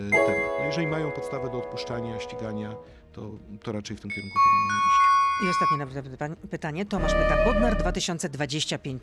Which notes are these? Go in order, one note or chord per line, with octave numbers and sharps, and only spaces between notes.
B3 E4 G#4 C#5 C7
C#7
C#6
F#6
C7
D7
D1 D5 D#5